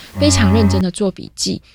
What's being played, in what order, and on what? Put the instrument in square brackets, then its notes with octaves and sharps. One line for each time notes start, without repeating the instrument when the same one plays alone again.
[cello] F#2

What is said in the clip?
非常认真的做笔记。